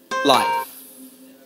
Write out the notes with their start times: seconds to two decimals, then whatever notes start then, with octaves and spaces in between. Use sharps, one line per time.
0.11 C5
0.33 A#4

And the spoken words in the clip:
life?